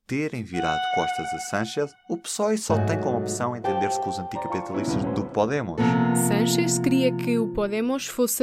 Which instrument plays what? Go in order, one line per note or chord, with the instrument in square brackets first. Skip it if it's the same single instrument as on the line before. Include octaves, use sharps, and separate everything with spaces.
[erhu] F#5
[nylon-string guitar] G#2 B2 F#3 G#3 A3 F#4
G4 C5 F5 G5 A5
[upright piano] C5 D5 A#5
F4 G5 A5 C#6
A2 E3 B3 C#4 E4
D#1 G2 C3
C#4 F#4 B4 C5
[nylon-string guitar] C3 F3 A#3 B3 A4